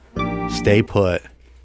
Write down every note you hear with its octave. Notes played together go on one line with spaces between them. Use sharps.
A1 F3 A#3 D4 D#4 G4 D5 D6